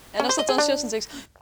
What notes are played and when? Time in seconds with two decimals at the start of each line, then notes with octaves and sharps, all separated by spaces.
0.20 C#4
0.29 C5
0.39 D#5
0.49 G#4
0.58 D4